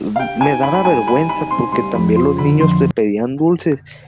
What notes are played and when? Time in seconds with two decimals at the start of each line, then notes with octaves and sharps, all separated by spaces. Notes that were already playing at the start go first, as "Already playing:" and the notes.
0.16 F5
0.19 G4 G5
0.41 D#4 G#5
0.63 C4 B5
0.74 B5
0.85 G3 G#5
1.06 G4 B5
1.28 D#4 B5
1.51 C4 C6
1.72 G3 C6
1.95 F2 B5
2.16 F3 C6
2.38 D3 B5
2.59 F2 C6